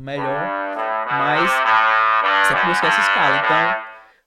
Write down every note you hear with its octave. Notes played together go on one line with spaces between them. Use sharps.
G2
A2
B2
C3
A2
G2
F#2
G2
A2